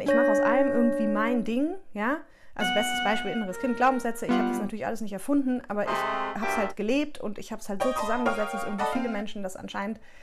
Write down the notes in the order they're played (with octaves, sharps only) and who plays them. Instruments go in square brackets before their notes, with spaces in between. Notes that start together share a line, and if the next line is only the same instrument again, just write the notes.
[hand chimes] D4 C#5 A#6
[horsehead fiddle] B3 F#5
A#4
[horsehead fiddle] G3 [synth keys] B3 F4 F#5
[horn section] C3 G#3 A3
G2 A#2 F#4 G4 E5
[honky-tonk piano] C#5 D#5 G5
D#5 A5 B5 C6 D#6
A#4 C#5 F5 G5 D#6 F6
A4 D5 D#5 F#5 A5 B5
C4 F5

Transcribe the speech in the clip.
Ich mache aus allem irgendwie mein Ding, ja. Also bestes Beispiel inneres Kind, Glaubenssätze. Ich habe das natürlich alles nicht erfunden, aber ich habe es halt gelebt und ich habe es halt so zusammengesetzt, dass irgendwie viele Menschen das anscheinend